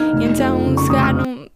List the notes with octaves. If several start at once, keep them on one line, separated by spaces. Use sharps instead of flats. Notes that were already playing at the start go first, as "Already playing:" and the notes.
Already playing: D#4 F6 G#6
F1
F2
C#3
C#6
F1 D#6
F6